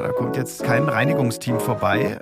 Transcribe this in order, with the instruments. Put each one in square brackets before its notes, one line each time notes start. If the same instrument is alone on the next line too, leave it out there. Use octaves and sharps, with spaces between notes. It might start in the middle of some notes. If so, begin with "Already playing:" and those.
Already playing: [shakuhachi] B4
[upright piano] E3 A3 C#4 F#4
[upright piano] E3 A3 C#4 F#4 [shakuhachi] C#5
[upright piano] E3 A3 C#4 F#4
[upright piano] D#2 D#3 G#3 D#4 F#4 [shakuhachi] C#5
[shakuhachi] D#5
D#5
[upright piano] D#3 G#3 D#4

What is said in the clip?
Da kommt jetzt kein Reinigungsteam vorbei.